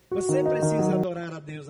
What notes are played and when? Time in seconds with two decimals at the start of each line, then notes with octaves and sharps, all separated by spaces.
0.11 F#4
0.29 D#3
0.46 D#4
0.62 D#3
0.79 F#3